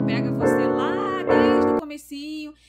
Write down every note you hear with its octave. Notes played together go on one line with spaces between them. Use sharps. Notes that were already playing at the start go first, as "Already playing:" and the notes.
Already playing: C3 E3 G#3 C#4 E4
A#3 D4 F#4 A4 C5
A#3 D4 F#4 A4 C5